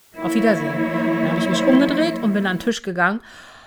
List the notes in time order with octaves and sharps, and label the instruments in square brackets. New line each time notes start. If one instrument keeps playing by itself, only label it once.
[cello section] E3 F#3 A#3 E4 C#5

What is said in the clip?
Auf Wiedersehen. Dann habe ich mich umgedreht und bin an den Tisch gegangen.